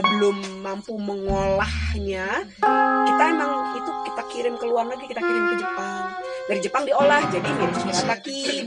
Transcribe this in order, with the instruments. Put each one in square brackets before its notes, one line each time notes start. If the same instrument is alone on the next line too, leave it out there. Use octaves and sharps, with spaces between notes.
[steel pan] C#6
[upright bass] D#2 A3
[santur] C4 G#4
[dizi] F4
F#4
C5
[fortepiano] G3 B3 C#4 G4 G#4
B2 D#3 G3 F#4 C#6 D#6
G#1 C#3 F#6
B1 F2 A#2 F#4 G5 C6
G2 A#2 B3 F5 E6
D#3 G#3 C4